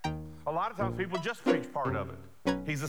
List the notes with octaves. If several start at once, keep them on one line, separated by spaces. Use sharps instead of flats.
D#2 D#3 G5 A#5
A#1 A#2
E5 B5
C4 D4 F4 A#4 B4 C#5
F#2 C3
B1 F#3 C#4 B4 A#5 G#6